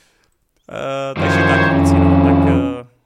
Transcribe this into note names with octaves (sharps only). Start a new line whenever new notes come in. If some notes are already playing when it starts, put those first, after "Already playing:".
F#2 D#3 F3 C5 C#5
F2 C#4